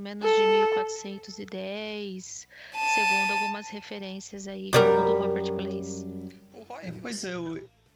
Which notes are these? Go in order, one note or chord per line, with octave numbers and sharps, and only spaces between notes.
A4
A5 D#7
F#2 G3 A#4